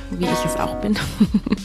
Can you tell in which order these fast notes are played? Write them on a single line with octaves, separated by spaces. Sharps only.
B3 D#4 F#4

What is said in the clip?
wie ich es auch bin.